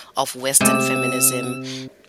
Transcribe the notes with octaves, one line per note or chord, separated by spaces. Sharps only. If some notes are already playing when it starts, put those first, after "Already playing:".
C3 G#3 A3 E6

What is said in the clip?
of Western feminism